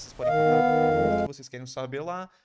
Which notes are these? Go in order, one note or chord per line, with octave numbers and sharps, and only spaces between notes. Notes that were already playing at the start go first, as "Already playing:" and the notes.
D#5
D#3 F5
B3
D#3
F2
G#3